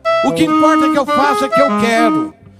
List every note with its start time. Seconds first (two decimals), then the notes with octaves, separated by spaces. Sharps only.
0.05 E5
0.28 E3
0.47 D#4
1.08 D4
1.23 G#4
1.52 E5
1.68 G#3
1.97 D#4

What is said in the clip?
O que importa é que eu faça o que eu quero.